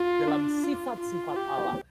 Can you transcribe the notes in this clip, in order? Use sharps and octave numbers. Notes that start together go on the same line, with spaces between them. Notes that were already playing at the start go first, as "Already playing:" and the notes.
Already playing: F4
D4
F4
F4
G4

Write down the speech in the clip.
dalam sifat-sifat Allah.